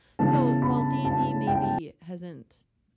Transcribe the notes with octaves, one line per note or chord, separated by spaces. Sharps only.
C#3 E3 B3 A5
B5
A5
G5